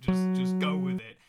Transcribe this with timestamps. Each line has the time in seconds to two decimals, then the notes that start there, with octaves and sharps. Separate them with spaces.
0.08 F#3